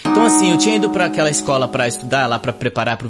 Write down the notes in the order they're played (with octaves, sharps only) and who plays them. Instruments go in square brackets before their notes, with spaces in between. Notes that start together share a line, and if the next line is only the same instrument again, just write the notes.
[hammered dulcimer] F#3 G#3 D6 [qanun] D#4